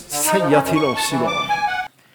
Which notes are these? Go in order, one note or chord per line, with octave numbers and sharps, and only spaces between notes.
D3
D#4
F3
C#4
F#2
C#6
A5
E3
D6
G#5
F#5